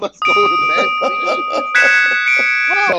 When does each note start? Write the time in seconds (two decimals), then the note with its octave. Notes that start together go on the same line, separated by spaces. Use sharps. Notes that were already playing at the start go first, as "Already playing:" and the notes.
0.22 D#6 D7
1.75 F#6 G#6 B6 C#7 E7
2.26 C#7 D7